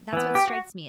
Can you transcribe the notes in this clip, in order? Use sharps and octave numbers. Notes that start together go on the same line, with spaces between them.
E3 B3
G4
F#4